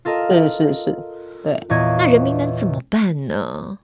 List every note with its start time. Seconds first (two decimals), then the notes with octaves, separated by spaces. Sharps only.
0.05 F4 A4 A#4 D#5
1.70 E2 A#2 C#5 D#5 G#6